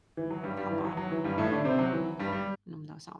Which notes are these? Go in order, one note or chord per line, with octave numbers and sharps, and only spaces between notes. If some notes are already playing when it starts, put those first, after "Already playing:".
E3
F#3
G2 G3
G2 G3
E3
F#3
F#3
E3
G2 G3
A2 A3
D3 D4
C3 C4
F#3
E3
G2 G3
G3